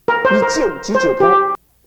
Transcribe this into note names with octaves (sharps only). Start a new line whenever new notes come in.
A#4
C5
A#4
C5
G4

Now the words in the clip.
一见即解脱，